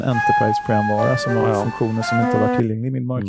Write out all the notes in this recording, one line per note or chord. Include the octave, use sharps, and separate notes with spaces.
G#5
G#5
D5
G4
A5
F5
B3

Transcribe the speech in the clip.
en enterprise-programvara som har Ja, ja. funktioner som inte har varit tillgängliga i mid-market.